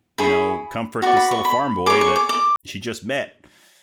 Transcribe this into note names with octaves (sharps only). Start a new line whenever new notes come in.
E4 G#4 C#5 B5
F#4 B4 D5 C#6
B5
C#6
B5
G#4 C#5 D6
C#6
D6
D6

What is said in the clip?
you know comfort this little farm boy that she just met